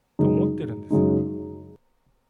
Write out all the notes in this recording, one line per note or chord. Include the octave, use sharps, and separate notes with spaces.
F#2 C#3 G#3 D#4
F#2 C#3 G#3 D#4